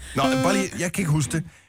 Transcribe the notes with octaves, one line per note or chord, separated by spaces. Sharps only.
C4